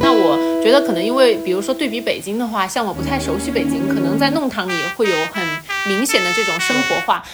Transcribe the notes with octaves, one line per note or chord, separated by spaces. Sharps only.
E4 B4
D#2 C#4
G4
D#4
E4
G4
A4
F#4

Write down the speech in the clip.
那我觉得可能因为，比如说对比北京的话，像我不太熟悉北京，可能在弄堂里会有很明显的这种生活化。